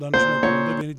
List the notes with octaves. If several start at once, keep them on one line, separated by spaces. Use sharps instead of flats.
A#2 C5
A#2 C#5